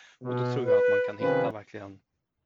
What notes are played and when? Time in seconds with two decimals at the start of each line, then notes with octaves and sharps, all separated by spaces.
0.23 B2
0.66 B4
1.19 C3 D#3 F3 C#4 B4